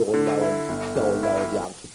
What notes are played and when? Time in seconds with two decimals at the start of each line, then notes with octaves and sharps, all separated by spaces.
0.14 D3
0.41 E4
0.69 G1
0.95 G1
1.23 E4